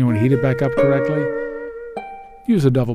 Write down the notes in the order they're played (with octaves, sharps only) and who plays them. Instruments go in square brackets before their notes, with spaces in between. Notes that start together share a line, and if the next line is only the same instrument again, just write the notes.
[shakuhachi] D#4
A#4
[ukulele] D4 C#5
G5